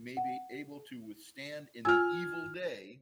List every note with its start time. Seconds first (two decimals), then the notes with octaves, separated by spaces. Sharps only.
0.17 F#5
1.85 F4 G#5 E6 F6